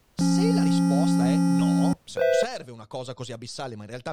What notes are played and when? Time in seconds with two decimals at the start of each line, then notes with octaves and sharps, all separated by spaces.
0.19 F3 C#4
2.17 B4 C5 E5